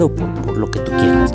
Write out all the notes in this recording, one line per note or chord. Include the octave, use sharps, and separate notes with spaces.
C4 F4